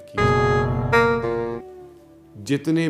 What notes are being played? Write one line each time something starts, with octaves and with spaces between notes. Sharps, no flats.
F#1 B2 G#4
A#3
A#2